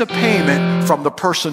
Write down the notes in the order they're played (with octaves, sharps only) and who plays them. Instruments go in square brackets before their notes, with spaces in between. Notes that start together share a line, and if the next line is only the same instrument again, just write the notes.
[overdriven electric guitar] F3 G4